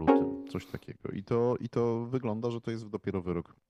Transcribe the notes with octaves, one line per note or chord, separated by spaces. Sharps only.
C4 C#4 F#4 G#4 A#4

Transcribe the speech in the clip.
lutym, coś takiego. I to, i to wygląda, że to jest dopiero wyrok,